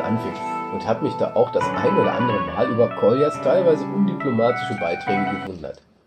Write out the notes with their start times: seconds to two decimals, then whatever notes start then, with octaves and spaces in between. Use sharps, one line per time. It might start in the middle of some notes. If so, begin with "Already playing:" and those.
Already playing: E3 G3 B3 E4 A4
0.32 A4
1.61 D3 F#3 C#4 B4
1.74 A4
1.87 B4
2.04 D5
2.13 C#5
2.20 B4
2.30 C#5
2.48 D5
2.91 E5
3.34 C#3 G3 D4
4.20 E5
4.50 F#5
4.78 G5
5.07 C#3 E3 B3 F#5
5.17 E5
5.27 F#5